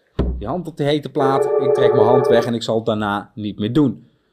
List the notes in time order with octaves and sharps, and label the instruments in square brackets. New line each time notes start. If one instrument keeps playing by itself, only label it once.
[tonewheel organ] F#4 G#4 A4 D5